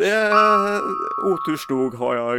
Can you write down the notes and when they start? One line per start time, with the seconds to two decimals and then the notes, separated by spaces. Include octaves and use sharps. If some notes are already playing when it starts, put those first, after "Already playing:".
0.32 C#6 D#6 E6